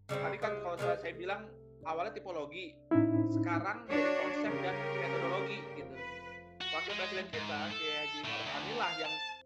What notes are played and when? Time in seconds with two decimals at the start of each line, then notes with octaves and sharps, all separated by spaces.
0.09 C#3 G3 A3 C4
0.42 G#3
0.77 B2 D#3 G3 G#3
2.91 A2 C#4 D#4 E4
3.90 D4 F#4 C#5
4.45 C#3 G4 A#4
5.94 B4
6.61 F#4
6.90 G#3
7.34 G#2
7.71 A4
8.25 A2
8.46 D2
8.84 F5
9.06 A5